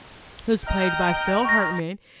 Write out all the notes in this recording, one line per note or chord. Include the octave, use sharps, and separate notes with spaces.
D#5 G5 A#5 F6
C#6 A#6